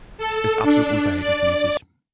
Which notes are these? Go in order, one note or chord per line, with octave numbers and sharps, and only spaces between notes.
A4
D4
D5